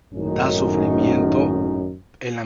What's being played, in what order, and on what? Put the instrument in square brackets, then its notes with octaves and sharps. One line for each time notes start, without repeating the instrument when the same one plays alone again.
[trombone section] G#1 F#2 A2 D#3 C#4 D#4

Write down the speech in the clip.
da sufrimiento en la